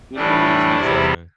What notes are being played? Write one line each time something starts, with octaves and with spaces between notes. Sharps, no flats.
A2 E3 G3 D4
E2 C3 G3 E4